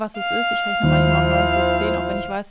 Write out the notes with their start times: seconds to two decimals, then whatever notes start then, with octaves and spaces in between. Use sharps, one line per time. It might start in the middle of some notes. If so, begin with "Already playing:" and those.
0.18 F5
0.83 D#2 F3 E4 C5